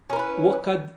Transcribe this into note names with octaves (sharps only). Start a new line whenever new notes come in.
C#4 E4 A#4 B4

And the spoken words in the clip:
wakad